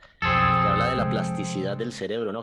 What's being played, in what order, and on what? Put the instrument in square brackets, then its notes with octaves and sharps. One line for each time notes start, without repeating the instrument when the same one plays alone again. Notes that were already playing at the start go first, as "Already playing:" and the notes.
[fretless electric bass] B1 F2 [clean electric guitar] C4 G#4 A4
[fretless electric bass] C3 F3 G#3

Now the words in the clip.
que habla de la plasticidad del cerebro, ¿no?